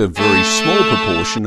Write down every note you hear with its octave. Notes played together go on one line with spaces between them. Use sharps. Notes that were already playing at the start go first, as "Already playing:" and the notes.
A3 A5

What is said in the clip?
a very small proportion